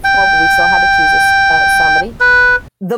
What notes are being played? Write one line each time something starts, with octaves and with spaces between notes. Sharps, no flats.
G5
B4